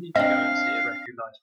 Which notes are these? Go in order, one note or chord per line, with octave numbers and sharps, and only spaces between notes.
C4 D4 D#5 F5